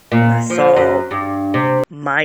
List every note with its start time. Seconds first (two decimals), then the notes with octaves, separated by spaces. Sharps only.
0.12 A#2
0.50 F3
0.76 F#2
1.11 G2
1.54 C3